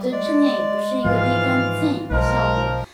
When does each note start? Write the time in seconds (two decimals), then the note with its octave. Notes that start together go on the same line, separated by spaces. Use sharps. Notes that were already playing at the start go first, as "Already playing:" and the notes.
0.12 G#3 D5
1.04 G#2 E3 F3 F4 F5
2.11 B1 F3 G#3 A#4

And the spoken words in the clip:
这正念也不是一个立竿见影的效果，